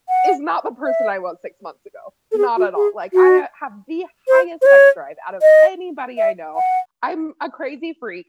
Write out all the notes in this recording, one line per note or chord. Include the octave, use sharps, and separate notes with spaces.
F#5
E5
A4
G#4
F#4
G#4
F#4
C5
C5
C#5
D#5
E5
F#5